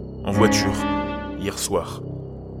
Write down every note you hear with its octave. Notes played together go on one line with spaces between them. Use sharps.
G#2 C#4
D4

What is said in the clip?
en voiture, hier soir.